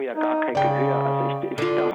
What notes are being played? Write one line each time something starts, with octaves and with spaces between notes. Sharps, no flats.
D#4
C#3 D5 G5
D3 F4